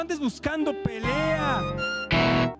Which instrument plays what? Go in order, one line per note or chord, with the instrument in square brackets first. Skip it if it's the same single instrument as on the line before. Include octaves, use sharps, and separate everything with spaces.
[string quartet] G4
[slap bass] F#1 D#3 [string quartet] F5 G#5 D#6 [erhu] C6
[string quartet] F3 G#3 [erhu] D#6
[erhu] F6
[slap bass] E1 A1 G3 [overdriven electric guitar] B2 E3 [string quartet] F#4 A#4 [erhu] E5